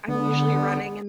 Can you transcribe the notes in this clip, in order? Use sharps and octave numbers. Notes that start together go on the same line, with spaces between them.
D3 B3